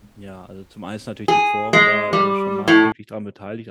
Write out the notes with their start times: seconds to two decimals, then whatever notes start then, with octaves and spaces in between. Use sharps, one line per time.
1.28 G#4
1.73 G#3
2.13 G3
2.68 A2